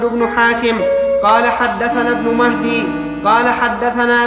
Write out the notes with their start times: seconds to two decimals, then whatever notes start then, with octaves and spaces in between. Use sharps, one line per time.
0.20 G#4
0.79 C#5
1.90 E3 D4 D#4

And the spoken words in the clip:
بن حاتم قال حدثنا ابن مهدي قال حدثنا